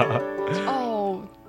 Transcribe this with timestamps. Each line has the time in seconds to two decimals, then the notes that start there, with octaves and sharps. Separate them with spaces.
0.02 G3 A4 C#5
0.20 D4
0.38 G3
0.55 D4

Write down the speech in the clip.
哦，